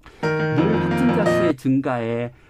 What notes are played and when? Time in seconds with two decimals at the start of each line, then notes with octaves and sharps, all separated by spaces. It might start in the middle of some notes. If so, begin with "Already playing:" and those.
0.23 D#3 A#4
0.39 D#3
0.58 F2
0.74 F2
0.91 A#3
1.09 F2
1.26 A#2 D#5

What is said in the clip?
늘 확진자 수의 증가에